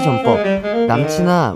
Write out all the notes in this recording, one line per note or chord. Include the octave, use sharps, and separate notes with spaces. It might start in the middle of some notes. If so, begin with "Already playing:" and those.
Already playing: C4
A#3
G#3
G3
G#3
A#3
D3
D#3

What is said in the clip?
전법. 남친아,